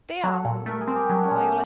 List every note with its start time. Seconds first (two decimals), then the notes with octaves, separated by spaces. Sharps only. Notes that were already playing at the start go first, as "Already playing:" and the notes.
0.24 F#3 A4
0.45 A#2
0.66 A3 A#4
0.81 G#4
0.88 C4
0.96 G4
1.10 F#3 D4
1.24 C#4
1.31 A#2
1.38 B3